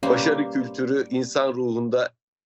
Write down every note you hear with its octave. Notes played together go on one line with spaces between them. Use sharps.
G3 A#3 C#4 B4 C5